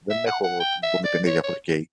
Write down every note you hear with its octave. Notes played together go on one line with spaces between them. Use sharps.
E5
F#5
F#5
G5
E5
D5
C#5
C#5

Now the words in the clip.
Δεν έχω την πολυτενία για 4K.